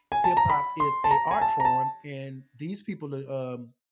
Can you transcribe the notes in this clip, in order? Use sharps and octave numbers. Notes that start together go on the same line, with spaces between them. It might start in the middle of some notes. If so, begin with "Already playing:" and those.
G#5
A5
A#5
B5
C6
A5
A#5
G#5
A5
A#5
A5